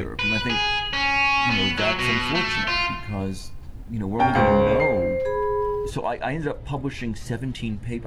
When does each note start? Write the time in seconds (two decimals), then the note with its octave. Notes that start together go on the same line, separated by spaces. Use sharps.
0.19 B4
0.50 G#4
0.93 C#4
1.50 B3
1.78 F#3
1.99 B2
2.35 A3
2.68 F4
4.19 F#2 G5
4.35 C#2 C5
4.80 C7
5.25 G#4 B5